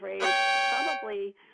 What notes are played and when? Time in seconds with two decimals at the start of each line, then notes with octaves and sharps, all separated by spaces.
0.20 C#5 G5